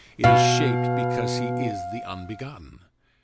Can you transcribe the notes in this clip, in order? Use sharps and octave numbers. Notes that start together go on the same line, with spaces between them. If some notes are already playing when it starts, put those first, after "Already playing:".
B2 F5